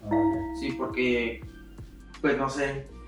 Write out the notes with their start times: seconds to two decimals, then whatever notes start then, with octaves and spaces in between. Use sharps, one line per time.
0.11 E4 F5